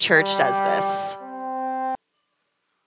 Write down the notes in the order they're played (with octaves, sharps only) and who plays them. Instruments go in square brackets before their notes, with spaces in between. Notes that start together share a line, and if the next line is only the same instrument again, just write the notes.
[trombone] G3
C4